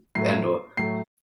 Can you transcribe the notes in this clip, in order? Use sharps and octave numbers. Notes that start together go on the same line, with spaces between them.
A2 F#3 A3 C7
A2 F#3 A3 C7